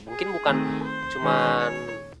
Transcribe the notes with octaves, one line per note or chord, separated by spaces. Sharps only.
G#4
D#3 A3 C4
C5
D#3 G#3 C#4
C#5